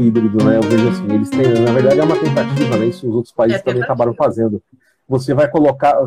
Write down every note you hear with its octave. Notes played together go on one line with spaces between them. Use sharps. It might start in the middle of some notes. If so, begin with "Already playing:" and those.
Already playing: F#3
A#3
C#3 C4 C5
D#4 A#4
C5
A#3 A#4
F#3
C#4
A#2 C4 C5
F4 F5
A#2 F4 F5
A#3 A#4
G#3 G#4
F#4
D#4 G#4
F#4
G#4
C#3 A#3 A#4
A#3 A#4
C#3
C5
A#3 A#4
F#3 C5